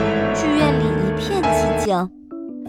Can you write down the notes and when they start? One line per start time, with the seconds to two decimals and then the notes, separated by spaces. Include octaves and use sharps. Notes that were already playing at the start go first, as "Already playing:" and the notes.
Already playing: G#1 G#2 E3 A3 C#5 E5
0.58 D#2 D#3 A3
1.43 E1 D#2 D#3 A3 E5 G#5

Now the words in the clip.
剧院里一片寂静。